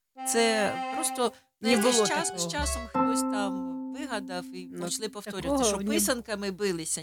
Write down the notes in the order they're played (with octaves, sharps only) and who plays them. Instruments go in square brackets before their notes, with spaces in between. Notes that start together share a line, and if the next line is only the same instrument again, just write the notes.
[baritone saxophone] C4
[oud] G4 [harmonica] F#5 G#5
[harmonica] C#5 E5
[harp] C4 A5 E6